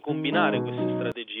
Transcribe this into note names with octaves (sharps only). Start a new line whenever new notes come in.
D#3
G#3 D#4
B2
F#3 D#4